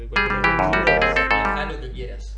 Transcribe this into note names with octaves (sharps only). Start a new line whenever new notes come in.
G3 G#4
G3
E3 G4
F#2
G3 F#4
D#2 G4
C4 G#4
C4 A4
G#2 A4
G3